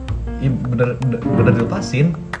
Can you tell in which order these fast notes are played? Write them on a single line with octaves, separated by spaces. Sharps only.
C#3 G3 F#3 A2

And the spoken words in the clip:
Bener bener, bener dilepasin.